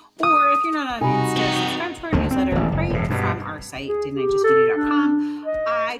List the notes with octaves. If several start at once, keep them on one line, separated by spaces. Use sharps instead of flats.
D#6
C3 G3 D#4 F#4 G#5 A#5 B5
C4 F#5
D2 D3 D#3
C4
D#1 A1
F#1
E1 A2
G2 B2
G#4
G4
A4
D4
D#5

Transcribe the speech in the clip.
Or if you're not on Insta, subscribe to our newsletter right from our site, didn'tijustfeedyou.com. I